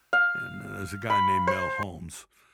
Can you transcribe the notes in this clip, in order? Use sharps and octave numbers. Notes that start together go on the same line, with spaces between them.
F5
B5
C5